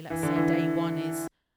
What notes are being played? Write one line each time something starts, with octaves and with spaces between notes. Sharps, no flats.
E3
D3
E3